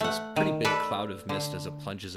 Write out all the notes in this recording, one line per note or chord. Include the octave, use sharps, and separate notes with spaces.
A3 F#5
D#3
A4 B4 D5
D3